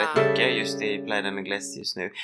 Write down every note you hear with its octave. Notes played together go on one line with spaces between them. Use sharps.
C#3 G3 A4 E5